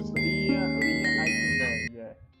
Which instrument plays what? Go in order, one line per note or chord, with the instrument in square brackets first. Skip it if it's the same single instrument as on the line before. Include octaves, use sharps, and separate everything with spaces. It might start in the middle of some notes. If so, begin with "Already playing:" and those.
Already playing: [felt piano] D#2 D#3 G#3
[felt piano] D#2 [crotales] C7
[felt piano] C#4
[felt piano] D#3 [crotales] B6
[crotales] A#6
[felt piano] G#3
[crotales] D#7
[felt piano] E2